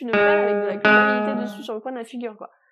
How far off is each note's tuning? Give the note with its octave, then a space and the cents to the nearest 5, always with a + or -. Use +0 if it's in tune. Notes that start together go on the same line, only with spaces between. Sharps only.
G#3 -25
G#3 +20